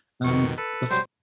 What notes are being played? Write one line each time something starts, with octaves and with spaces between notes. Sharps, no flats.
F2 B2 D#3 C#6
A4 B4
F#3 G3 C5